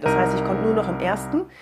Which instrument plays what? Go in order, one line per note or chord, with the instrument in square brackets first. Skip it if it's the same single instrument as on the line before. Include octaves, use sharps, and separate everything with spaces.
[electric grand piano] C2 D#4 A#4 G6 D#7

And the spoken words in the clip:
Das heißt, ich konnte nur noch im ersten,